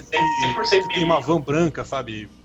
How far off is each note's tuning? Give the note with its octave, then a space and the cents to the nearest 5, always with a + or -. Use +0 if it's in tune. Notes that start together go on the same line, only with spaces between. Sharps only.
A#5 +5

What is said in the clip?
que, 100% que tem uma van branca, sabe?